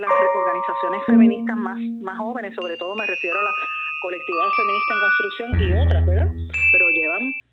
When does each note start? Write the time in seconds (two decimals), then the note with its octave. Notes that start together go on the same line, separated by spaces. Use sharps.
0.07 C#5 A#5 C6 D6
1.08 A#3
2.62 F7
2.98 D#7
3.14 E7
3.32 D#6
4.32 D6
4.53 D7
4.90 F#6
5.53 E2
6.54 D7 E7